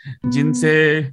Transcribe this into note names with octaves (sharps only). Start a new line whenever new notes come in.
B3